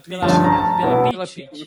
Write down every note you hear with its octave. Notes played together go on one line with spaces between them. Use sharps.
G2 D3 F3 A3 C#4 A5
A#5
A5
B2 F#3 B3 E4